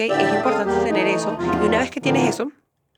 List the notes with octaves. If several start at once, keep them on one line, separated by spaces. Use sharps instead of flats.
A2 D3 G4 D5 E5 E6
C#3 G#3 C4 A4 F5 D#6
E2 G3 A#3 G4
E3 A3 D#4
E2 G#2 C3 F3 F4
A2 D3 E3 F3 A#3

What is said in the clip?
Es importante tener eso y una vez que tienes eso,